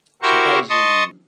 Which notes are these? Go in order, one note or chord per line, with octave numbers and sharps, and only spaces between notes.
E4 F#4 G4 A#4 C5 C#6
D#5 A5 C6 C#6 D#6